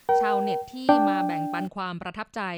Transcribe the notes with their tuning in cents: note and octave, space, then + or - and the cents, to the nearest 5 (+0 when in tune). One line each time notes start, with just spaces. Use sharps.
A#4 +30 G5 -35
D4 +0 G5 +0